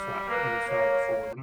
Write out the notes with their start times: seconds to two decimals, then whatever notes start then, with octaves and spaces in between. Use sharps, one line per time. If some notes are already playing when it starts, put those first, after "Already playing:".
Already playing: G3
0.28 A#3 B4
0.67 A#3 C#5